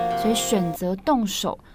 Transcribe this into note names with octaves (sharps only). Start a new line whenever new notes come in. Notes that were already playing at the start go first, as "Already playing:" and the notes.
Already playing: F3 A#3 F#4
C3
A#3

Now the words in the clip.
所以选择动手